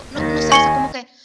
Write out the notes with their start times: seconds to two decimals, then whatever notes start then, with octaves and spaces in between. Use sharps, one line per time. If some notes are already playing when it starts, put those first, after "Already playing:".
0.17 D#2 D#3
0.52 G#5 C#6 C#7 G7